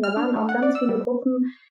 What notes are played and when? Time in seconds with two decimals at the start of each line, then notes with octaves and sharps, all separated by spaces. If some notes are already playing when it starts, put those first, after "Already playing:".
0.04 F6
0.17 D4
0.36 A3
0.49 F#5
0.63 D5
0.75 E6
0.89 G3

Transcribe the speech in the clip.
Da waren auch ganz viele Gruppen,